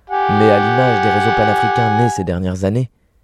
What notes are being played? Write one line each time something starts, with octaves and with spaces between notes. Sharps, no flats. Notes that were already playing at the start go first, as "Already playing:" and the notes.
G4 F#5 G#5